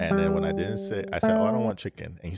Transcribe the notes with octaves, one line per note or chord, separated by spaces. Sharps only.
G3
A3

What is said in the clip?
And then when I didn't say I said, Oh, I don't want chicken and you